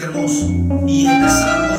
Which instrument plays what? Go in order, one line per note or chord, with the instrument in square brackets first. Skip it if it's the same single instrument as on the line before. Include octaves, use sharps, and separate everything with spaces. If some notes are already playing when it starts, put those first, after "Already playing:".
[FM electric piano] D4 C#7
F2
C#4
[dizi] G5
[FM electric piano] A#1 D#4 D#5 [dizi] F6
[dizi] E5